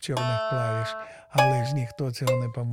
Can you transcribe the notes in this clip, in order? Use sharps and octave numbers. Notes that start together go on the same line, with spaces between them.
A3
D5 G#5
C5